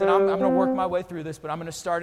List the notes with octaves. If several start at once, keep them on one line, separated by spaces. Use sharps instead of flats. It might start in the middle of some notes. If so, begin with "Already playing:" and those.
Already playing: G3
C4